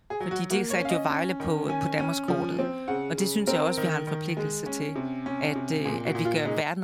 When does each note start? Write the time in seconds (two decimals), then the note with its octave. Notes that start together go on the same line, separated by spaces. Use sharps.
0.10 G#4
0.20 F#3
0.31 F#4
0.50 A#3 F#4
0.70 C#5
0.80 C#4 F5
0.90 D#5
1.10 C#4
1.40 D#3
1.69 C#4 G#5
1.99 C#4
2.28 F3
2.59 C4
2.88 C#3 F#5
3.18 C#3
3.47 C4 A#4
3.77 D#3
4.07 D#3
4.37 G#3
4.66 C#4
4.96 C3
5.26 C#4
5.55 C3
5.85 A#2 G#4
6.05 F#4
6.15 A#2
6.25 F4
6.45 G#3 D#4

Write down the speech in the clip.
Fordi det satte jo Vejle på, på Danmarks kortet. Og det synes jeg også, vi har en forpligtelse til, at, øh, at vi gør verden